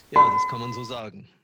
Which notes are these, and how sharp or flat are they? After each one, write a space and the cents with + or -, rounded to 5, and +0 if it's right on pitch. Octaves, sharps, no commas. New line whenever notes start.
B5 +40